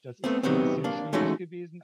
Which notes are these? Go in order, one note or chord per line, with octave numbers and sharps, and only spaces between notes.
A3 B3 C4
C3 D#3 F#3 B3 C4
A#3 D4
E3 G#3 A3 C#4 D#4 F#4